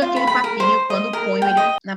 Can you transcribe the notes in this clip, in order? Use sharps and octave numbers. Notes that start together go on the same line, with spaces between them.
F4
B5
B5
A#4
C5
D#5
A#4
G5
D#5